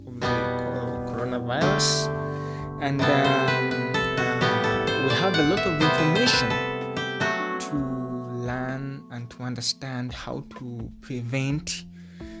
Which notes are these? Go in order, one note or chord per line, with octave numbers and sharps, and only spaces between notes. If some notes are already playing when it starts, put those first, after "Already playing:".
B2 G3 B3
D3 A3 G4
C3 G3 B3 A4
C5
B4
B4
A4
F#4
A2 G3 B3 G4
A4
C5
D5
F#5
E5
C3 G3 B3 C5
B4
C5
A4
B4
A4
G4
F#3 A3 F#4